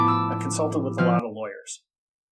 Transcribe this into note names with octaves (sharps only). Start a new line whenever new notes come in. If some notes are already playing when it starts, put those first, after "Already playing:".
Already playing: A2 F3 B3 A5 B5 D6
E6
F3 C4 F6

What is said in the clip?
uh, consulted with a lot of lawyers.